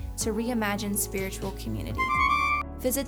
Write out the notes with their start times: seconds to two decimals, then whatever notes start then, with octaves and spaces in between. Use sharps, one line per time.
1.99 C6
2.09 D6
2.19 C#6
2.29 D6